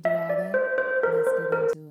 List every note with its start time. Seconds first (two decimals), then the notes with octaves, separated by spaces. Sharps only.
0.05 E5
0.30 D5
0.54 C5
0.78 C5
1.03 A#4
1.27 C5
1.52 A#4